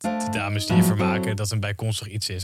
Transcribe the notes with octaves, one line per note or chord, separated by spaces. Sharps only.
A3 D4 C5 F5
D#4
A2 F3 F#3 G#3 B3 E4
F#3 C4 E4 A4